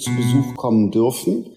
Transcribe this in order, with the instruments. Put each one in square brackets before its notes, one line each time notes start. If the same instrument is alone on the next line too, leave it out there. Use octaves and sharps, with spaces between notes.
[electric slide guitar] B2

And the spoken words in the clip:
zu Besuch kommen dürfen?